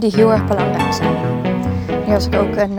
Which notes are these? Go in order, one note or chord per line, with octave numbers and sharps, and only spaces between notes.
C#3 F#3
F#2
C#3 G#3 B3
F#2 A5 C#6
E3 G#3 B3
B2
F#3 B3
F#2
E3 G#3 B3
E2
D#3 F#3 A3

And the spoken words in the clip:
die heel erg belangrijk zijn. Hier was ik ook een,